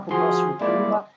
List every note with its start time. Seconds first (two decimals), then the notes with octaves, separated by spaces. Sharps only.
0.11 F3 F#4 G#4 C6
0.61 G#3 A#3 E4 D5